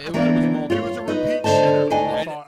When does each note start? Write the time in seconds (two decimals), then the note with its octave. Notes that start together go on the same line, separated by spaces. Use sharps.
0.14 E3 A#3 B3 D4
0.70 F4 C#5
1.08 D#4 B4 D#5
1.44 D3 G#4 C5 D#5 A5
1.90 D2 D4 D#4 D#5 G#5